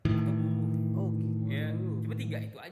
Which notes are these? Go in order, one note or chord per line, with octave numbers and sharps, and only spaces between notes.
A2 D#3 E3